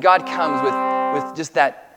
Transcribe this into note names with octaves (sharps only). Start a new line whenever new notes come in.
G3 C4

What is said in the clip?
God comes with, with just that,